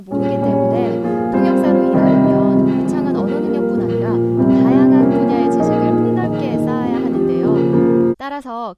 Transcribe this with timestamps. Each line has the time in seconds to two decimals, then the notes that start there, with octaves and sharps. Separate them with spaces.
0.11 A#2 G3 C#4 G#4 C#5
0.41 A#2 G3 C#4 G#4 C#5
0.72 F3 A#3 F4 G#4
1.02 F3 A#3 F4 G#4
1.32 G3 C4 F4 C5
1.63 G3 C4 F4 C5
1.94 C3 D#3 G3
2.24 C3 D#3 G3
2.54 F3 G#3 C4
2.85 F3 G#3 C4
3.15 G3 A#3 F4 A#4
3.46 G3 A#3 F4 A#4
3.77 A#2 F3 A#3
4.07 A#2 F3 A#3
4.37 C3 G3 C4
4.68 C3 G3 C4
4.98 F3 A#3 C#4
5.29 F3 A#3 C#4
5.60 A#2 F3 A#3 D#4 G#4
5.90 A#2 F3 A#3 D#4 G#4
6.21 D#3 A#3 D#4 G#4
6.52 D#3 A#3 D#4 G#4
6.82 F3 C4 G4
7.12 F3 C4 G4
7.43 C#3 F3 A#3
7.73 C#3 F3 A#3